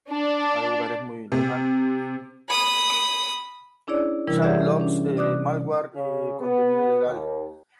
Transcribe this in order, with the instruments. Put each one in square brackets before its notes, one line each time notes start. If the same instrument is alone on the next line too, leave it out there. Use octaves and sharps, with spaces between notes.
[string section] D4
[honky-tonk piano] C3
[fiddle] B5 D#6
[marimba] C#4 D4 E4 G#4 C#5 D5
C3 E3 G3 D4 E4 A#4
G4 G#4 C#5 D5 E5 F#5
C#4 D4
C3 D5 D6 D#6 F#6
[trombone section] C#3
B3
D#2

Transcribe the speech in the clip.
Hay lugares muy lejanos. Chat logs, eh, malware y contenido ilegal.